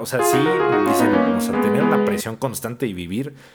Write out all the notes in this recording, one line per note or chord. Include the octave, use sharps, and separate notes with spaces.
F4 G#4
D#4 F#4
F#4 A#4
F4 G#4
D#4 F#4
C#4 F4
B3 D#4
A#3 C#4
A#3
G#3 B3
G#3 B3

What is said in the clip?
O sea, sí, dicen, o sea, tener una presión constante y vivir